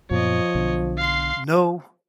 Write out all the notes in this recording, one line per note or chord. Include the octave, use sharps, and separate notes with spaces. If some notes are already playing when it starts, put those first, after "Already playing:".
F#2 A#2 F3 B3 C#5 D#5
B1 B2 D3
F5 C6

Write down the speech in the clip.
No